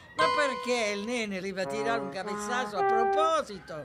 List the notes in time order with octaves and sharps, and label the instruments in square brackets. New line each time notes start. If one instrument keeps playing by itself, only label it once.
[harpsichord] B4 C6
[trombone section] C#3
G#3
G4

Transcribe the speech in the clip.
Ma perché il nene le iba a tirare un cabezazo a proposito?